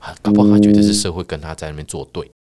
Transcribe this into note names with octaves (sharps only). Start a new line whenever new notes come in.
G#2